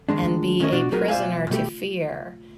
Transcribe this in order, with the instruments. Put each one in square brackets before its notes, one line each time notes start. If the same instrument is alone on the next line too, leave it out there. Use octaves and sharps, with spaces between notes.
[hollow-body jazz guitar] D#3 G#3 D4
D#3 A3 C#4 G#4 C#5 D#5
B2 D4 F#4 D5
F#3 B3 D#4 F#4 G#4 A#4
B1 C5 D5 E5 F5 G#5
B2 G3 A3 G4